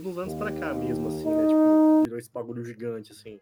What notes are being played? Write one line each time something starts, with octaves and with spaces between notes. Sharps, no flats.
D#2
D#4